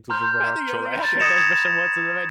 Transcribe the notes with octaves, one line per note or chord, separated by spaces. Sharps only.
A#5 C6 F6 G6
B5 A6
D#6 G#6 A#6 C#7 E7 F7